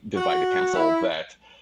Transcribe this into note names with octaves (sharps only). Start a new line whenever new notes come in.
F#4
E4